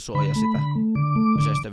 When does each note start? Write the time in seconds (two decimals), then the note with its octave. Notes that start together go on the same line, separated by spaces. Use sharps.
0.14 D3 B5
0.36 A3
0.55 D3
0.75 A3
0.95 D3 D6
1.16 A3
1.36 D3